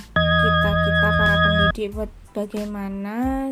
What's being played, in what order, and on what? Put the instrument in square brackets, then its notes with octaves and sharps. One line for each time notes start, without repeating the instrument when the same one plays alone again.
[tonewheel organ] E2 D#5 G#6